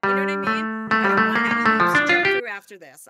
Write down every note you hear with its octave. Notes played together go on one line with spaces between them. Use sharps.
G3
A3
A3
G3
A3
A#3
A#3
A3
F3
D4
F4
G4